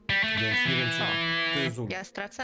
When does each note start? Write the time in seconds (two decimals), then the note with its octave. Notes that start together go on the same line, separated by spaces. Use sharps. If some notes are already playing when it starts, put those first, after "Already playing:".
0.10 G3
0.24 A3
0.37 A3
0.51 B3
0.66 E3